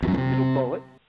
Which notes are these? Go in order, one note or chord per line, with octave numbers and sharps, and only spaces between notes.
E2
F#2
A2
C3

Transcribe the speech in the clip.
the new Bullet.